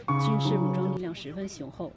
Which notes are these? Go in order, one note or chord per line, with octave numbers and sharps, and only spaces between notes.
C#3 C#6
F#3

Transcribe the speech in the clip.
军事武装力量十分雄厚。